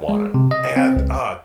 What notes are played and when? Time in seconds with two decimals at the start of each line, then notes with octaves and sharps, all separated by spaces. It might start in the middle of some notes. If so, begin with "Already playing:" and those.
0.09 G#3
0.34 C3
0.51 D#5
0.76 C4
0.96 C#2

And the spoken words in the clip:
want to. And ah,